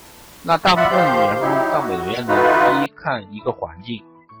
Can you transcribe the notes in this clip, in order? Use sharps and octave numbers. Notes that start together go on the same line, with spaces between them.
F4 D5 E5 F#5 B5
D#3 F3 G4 C5 F5 G6
F#3 D#4 E4 G4
F#4
D3 E3 D#4 F4 F#4 B4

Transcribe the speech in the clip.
那大部分员工到美容院呢，第一看一个环境，